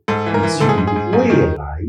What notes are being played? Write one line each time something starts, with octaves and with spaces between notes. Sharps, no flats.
G#2 A4
E3
A#4
E3
G#2 A4
G#4
G#2
G#4
G#2
F#2
D#3